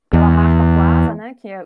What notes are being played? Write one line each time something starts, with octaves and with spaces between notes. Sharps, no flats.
E2